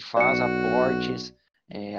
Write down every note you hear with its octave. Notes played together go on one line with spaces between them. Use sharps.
B1 F#4 D5 C#7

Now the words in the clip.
faz aportes, é,